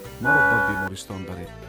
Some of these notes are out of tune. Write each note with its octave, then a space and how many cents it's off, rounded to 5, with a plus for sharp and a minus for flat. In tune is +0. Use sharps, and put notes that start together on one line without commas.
C#4 +30 B4 +0